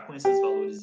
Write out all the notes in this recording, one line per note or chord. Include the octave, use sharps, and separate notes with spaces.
G4